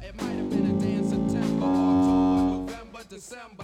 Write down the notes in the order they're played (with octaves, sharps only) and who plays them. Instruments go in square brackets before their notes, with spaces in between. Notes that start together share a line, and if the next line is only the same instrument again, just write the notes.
[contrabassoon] G1
[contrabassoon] A1 [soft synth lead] G3
[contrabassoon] F#2 [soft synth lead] C#4